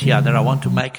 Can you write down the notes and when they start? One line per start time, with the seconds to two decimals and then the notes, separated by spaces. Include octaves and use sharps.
0.02 C#3 E3 A3
0.64 B2 F#3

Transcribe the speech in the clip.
here that I want to make